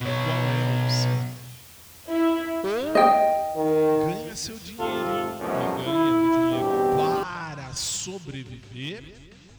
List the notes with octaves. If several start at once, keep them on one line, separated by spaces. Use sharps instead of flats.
B2 C#5
E4
D#5 G5
D#3
G#1 C3 F4 A4
C2 F#2 B2 F3 F#3 A3
E4
E2 G2 B2 C4 G4